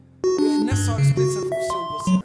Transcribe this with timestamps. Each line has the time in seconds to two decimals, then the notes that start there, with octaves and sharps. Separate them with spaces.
0.24 F#4
0.38 D4
0.71 G2
0.98 C#3
1.17 F#4
1.52 E5
1.70 C6
2.07 F#3